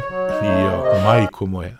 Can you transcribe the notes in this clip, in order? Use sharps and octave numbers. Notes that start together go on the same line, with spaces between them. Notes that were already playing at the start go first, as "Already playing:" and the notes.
Already playing: C#5
F#3
D#4
A3
C3
D#3 D#5
C#4